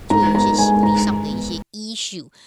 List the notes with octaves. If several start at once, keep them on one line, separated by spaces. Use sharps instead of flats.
G#2 A#5
B3 A#5
G#3 G#5
G#2 A#5
G#2
B3